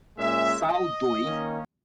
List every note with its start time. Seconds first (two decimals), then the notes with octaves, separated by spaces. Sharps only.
0.16 A#2 G#3 C#4 E5
0.68 D#5
1.21 D#3 A#3 C#4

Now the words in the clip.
Sau doi,